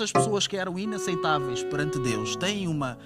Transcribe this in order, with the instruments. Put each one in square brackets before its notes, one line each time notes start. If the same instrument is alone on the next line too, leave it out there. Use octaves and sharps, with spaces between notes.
[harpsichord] C3 C#4 F4
[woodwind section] F#4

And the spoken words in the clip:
as pessoas que eram inaceitáveis perante Deus têm uma